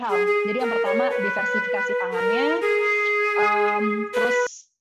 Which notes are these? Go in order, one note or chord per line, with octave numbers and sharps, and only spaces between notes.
G#4
G#4
A#4
C#5
B4
A#4
G#4
B4